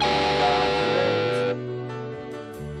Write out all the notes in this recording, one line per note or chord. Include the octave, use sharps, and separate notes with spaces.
G4 B4 D5 G#5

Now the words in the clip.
die Karte lädt.